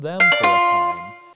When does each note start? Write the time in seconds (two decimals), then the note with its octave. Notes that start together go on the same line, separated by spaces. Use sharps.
0.20 F5
0.32 D5
0.43 F4